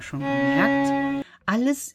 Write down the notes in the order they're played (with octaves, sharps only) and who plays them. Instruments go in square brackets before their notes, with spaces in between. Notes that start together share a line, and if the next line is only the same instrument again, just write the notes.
[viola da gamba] C#3 C#4